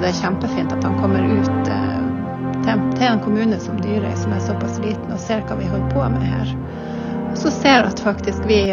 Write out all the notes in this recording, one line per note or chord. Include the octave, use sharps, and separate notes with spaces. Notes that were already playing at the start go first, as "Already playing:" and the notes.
Already playing: F2 E3 A3 C4
G2 D3 A3 C4
F2 C3 F3 C4
G2 F3 A#3
D2 C3 F3 C4
F2 E3 G3 A#3
E2 C3 G3 A#3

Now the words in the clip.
det er kjempefint at han kommer ut uh, til, til, en kommune som Dyrøy, som er såpass liten, og ser hva vi holder på med her. Og så ser at faktisk vi